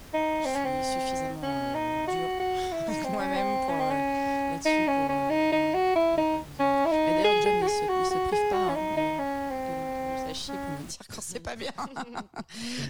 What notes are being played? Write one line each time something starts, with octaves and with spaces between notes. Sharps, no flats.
D#4
C4
C#4
C4
C#4
D#4
F#4
F#4
E4
D#4
C4
C#4
C4
C#4
C4
C#4
D#4
C#4
C#4
D#4
D#4
F#4
E4
D#4
C#4
E4
D#4
G#4
G#4
F#4
G#4
F#4
F#4
G#4
F#4
C#4
D#4
D#4
C#4
C4
C#4